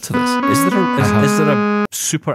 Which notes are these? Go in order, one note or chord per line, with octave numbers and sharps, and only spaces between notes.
B3
C#4
B3
G#3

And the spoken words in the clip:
to this? Is there a, is, is there a super